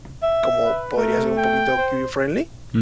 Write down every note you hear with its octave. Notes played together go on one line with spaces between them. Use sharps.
E5
B4
A3 A#4
G5
C5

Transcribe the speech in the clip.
como podría ser un poquito QB friendly,